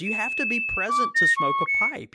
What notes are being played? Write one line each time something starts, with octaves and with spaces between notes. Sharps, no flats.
E7
D6
A#6
C#6
C#7